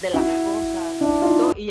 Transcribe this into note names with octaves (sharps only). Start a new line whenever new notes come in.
E4 F#4
D4 E4
D#4 F4